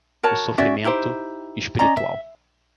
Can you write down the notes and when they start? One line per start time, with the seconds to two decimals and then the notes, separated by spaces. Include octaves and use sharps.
0.23 F#4 A#4 C#5 A5
0.58 C#4 F#4 D5 E5
0.84 D#4 E4 G4 C5
1.79 C#4 D5 D#5 A#5
1.97 E5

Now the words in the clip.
o sofrimento espiritual.